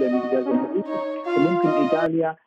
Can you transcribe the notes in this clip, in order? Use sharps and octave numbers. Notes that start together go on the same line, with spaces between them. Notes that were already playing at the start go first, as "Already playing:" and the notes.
Already playing: D#5
F#4
C#4
D#4
D#4 C#5
F4 F5
D#5